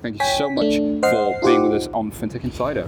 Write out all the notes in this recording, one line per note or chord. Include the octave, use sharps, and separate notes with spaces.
C#5 G5 G#5 B6
A3 D4
C5 D#5 F#5 F6 C7
D#4 F4 G4 C5 F#5 D6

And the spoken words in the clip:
Thank you so much for being with us on FinTech Insider.